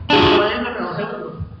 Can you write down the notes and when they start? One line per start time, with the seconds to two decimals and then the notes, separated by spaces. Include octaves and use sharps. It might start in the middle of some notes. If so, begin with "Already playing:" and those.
0.10 D4
0.13 G#4
0.15 F#4
0.18 F4